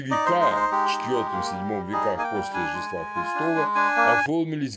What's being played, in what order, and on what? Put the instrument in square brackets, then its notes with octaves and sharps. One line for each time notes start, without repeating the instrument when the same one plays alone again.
[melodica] D#4 D5
G#3 C5
C5
D#4
C5
G#3 G4
D#4
G#3
A#3
G3
G3
D#4 G#4
A#3
G#5
G5
G3
D4 G#5
G#3
G#3
F4
D4
G#3
D4 G#5
A#3